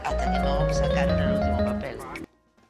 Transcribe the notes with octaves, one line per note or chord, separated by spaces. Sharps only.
A#1 D#5
F5
F#3 F#5
F5
G#1 C#5
D#3 C#5
C2 C#5
C5
F3 C#5
F#2 D#5
G#3
D#2 F5
G#3 D#5